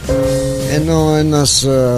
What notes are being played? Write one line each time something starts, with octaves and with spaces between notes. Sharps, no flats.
C#3 C5